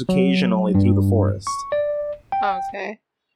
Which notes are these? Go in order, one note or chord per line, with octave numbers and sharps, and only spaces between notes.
F#3
G2
C#6
D5
G5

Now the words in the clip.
occasionally through the forest. Okay.